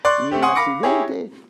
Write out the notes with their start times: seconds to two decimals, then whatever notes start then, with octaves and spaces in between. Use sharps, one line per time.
0.05 D5 C6 C#6 F#6
0.31 A3 C4 G4
0.43 F#5 G#5 C6 C#6 D#6
0.55 F5 B5 D6 A#6 C#7
0.83 E4 G4 G#4 C#5